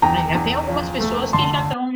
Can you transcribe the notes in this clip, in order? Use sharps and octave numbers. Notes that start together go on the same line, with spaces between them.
E2 G5 A#5
E2
F3
A3
D3 A5 C6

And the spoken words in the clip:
né? Já tem algumas pessoas que já estão